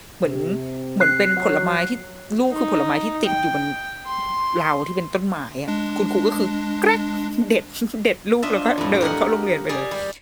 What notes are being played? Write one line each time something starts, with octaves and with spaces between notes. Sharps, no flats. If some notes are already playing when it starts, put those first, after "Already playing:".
C3
F#6 C7
F#3
D#4
G5
C6
G#3 D4
D4 F4 D#5 E5
F2 A2
G4 A#4 D#5 F#5
G3 G#4 D5
G3